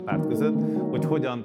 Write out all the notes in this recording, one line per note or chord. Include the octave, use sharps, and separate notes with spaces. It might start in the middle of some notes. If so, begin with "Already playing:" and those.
Already playing: F#3
D#3
A3
D#3
F#3
D#3